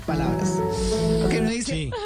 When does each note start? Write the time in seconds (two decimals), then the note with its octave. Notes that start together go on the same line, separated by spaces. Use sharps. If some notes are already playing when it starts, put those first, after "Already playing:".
Already playing: A2
0.08 E3
0.25 F#3
0.42 F#3
0.58 F#2 A4
0.75 A4
0.91 E3 A3
1.09 A3
1.25 F#4